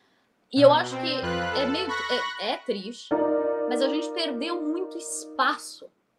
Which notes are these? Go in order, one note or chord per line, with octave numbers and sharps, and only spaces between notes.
B2
C4
F2 F4 B4 F#6
A4
B5 C#6 F#6 A#6
D#4 F4 A#4 D5